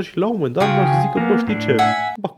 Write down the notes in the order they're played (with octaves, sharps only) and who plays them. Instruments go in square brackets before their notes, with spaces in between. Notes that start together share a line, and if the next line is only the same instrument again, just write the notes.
[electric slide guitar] C#3 F#4 G5 [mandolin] F4 G#4
[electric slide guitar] A#3 B3
A2 D4
[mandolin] E5 F#5 G#5